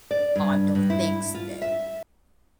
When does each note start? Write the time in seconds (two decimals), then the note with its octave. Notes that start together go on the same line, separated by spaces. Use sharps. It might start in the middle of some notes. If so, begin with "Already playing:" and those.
0.11 D5
0.36 G2
0.75 G2
0.90 E4
1.35 F4
1.62 E5